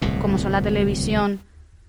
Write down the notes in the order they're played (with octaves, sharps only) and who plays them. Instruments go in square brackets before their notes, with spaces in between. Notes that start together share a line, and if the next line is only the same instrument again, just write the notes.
[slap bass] D1 C2 B2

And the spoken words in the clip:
como son la televisión,